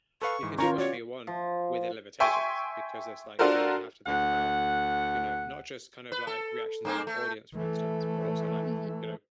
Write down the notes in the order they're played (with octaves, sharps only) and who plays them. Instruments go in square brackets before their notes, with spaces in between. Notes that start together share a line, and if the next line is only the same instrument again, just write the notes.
[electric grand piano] A4 B4 F5 [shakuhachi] C#6
[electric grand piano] G#2 E3
[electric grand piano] D#3 C#5 [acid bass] C#4 [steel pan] F4 C#6 [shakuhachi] A#5
[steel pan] F#4 [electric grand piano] G4 D5 [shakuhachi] C#5
[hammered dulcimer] F3
[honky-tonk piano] E5 G5 G#5 C6 C#6
D4 F4 F#4 A4 A#4 C5
[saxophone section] D2 F#5
[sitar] B4
A4
G2 A#3 C4
A3
[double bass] E3 A3